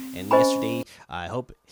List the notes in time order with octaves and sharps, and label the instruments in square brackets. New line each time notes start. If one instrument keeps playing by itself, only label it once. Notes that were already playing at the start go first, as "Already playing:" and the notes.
Already playing: [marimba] C4
[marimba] C#4 [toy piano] C5 D#5 G#5 B5